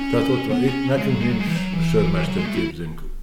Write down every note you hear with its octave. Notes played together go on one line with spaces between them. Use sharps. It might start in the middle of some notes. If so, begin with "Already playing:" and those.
Already playing: C#4
B3
C#4
G#3
F#3
G#3
F#3
G#3
E3
F#3
E3
F#3
G#3
A3
E4